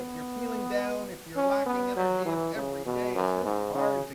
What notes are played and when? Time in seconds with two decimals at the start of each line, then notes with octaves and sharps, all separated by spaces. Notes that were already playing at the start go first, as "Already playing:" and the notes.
Already playing: B3
1.36 C#4
1.66 B3
1.96 F#3
2.25 E3
2.55 C#3
2.86 B2
3.15 F#2
3.45 G#2
3.75 C#3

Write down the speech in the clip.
If you're feeling down, if you're lacking energy, if every day it's just hard to